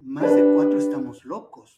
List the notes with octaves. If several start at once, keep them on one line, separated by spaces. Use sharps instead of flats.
D4 G4 B4